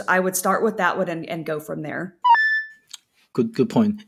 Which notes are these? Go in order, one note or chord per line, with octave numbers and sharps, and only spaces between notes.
B5
A#5
A6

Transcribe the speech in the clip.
Okay. I would start with that one and, and go from there good good point.